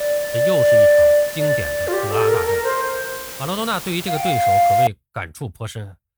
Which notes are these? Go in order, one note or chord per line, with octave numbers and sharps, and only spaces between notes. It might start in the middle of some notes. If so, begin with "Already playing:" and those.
Already playing: D5
D5
D5
F4
G4
A4
A#4
A#4
C5
F5
G5
F5